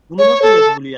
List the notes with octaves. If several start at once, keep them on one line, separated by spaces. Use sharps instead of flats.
C#5
A4